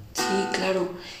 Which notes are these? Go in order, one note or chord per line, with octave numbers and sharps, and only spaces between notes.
A2 B3 F#4